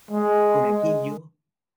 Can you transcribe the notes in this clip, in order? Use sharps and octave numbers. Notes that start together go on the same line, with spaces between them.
G#3